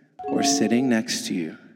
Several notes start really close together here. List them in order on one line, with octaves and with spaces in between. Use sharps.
F#5 G#4 C#4 A4 F5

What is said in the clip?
or sitting next to you